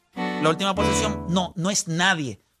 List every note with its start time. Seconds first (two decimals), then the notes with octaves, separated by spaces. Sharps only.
0.15 F#3 B3 D4 F#4 A4
0.76 E2 D3 A3 E4 B4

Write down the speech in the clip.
la última posesión, no, no es nadie.